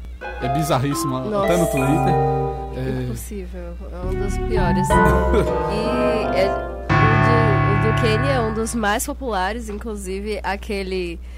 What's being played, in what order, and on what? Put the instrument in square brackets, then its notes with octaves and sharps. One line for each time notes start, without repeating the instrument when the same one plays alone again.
[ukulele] B4 C5 G#5
G#4 F5
[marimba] E4 C6 [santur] G#5
[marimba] A4 G5 [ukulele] D#5 E5
[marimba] C#3 C4 [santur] G3 G#3 B3
[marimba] G4 A#4
[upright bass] D1 [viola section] F#4
[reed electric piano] C#3 A5 [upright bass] G3
[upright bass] C2 [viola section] F3 F#3 [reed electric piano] A4 C6 F#6 [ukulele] D#5 B5
[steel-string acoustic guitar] D3 F3 D#4 [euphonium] D#3 [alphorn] B4
[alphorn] A2 [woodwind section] G#3 C4 [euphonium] B3
[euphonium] C3 [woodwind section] G3 F4
[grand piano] D2 A2